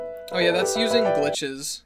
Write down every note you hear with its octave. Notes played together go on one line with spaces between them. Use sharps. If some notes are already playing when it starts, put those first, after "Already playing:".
Already playing: B4 E5
B4 E5
A4 D5
A4
G4 B4
B4 E5
B4 E5
D5 G5